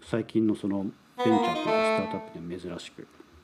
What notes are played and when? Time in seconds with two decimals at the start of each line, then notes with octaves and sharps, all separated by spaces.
1.19 B3
1.31 A#3
1.43 F4
1.55 D#4
1.67 A3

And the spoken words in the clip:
最近のそのベンチャーというかスタートアップには珍しく。